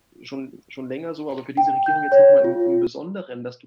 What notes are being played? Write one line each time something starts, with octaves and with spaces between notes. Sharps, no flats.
G5
G6
C#5
F4